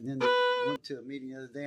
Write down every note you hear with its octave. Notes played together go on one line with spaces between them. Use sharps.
B4